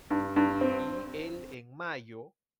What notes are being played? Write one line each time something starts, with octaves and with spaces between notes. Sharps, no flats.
G2
G2
C4